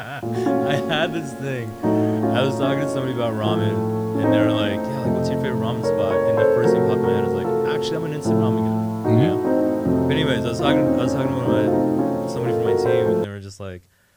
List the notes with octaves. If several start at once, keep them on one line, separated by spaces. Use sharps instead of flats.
A#2 A3 F4
F#4
C#4 F4
A2 F#3 A3 D#4 F#4
C#4 F4
C#4
A2 F3 A3
C#4
C4 D#4
F2 C3 F3 A3
A#4 C#5
A#4 C#5
A4 C5
C3 F3 A3 F#4 A#4
F#4 A#4
F4 A4
A2 F3 A3
D#4 F#4
C4 D#4
F2 C3 F#3 A3
F4
C4 D#4
C#4
C#4
C#4
C3 F#3 A3 C4 D#4
F4
C4 D#4
C#4 F4
A#4
F4 A4
F#4 A#4
A4 C5
F3 A3